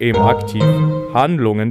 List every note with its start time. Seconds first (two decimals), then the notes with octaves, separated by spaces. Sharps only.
0.13 G#2 A#4
0.60 D#3 C5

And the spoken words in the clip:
eben aktiv Handlungen,